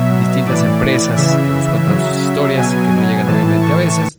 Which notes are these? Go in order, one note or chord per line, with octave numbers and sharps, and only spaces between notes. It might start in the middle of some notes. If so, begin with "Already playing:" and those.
Already playing: B2 F#3 E5
A2 E3 D5
C#3 E3 E5
C#3 F#3
B2 F#3 G#5
A2 E3 A5
C#6